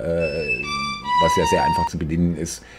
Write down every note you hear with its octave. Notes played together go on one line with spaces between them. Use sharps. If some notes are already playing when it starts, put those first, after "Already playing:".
E7
D6
B5
A#5